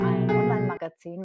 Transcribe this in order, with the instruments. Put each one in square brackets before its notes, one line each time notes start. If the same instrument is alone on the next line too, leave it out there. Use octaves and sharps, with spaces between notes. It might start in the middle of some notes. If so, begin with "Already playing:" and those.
Already playing: [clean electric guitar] C2 B2 F#3 A3 [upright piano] G4
[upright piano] G#4